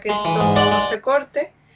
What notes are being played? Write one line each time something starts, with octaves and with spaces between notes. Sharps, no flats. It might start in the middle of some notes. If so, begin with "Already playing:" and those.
G#3
E3
G#2
G#3 D5 F#5
G#3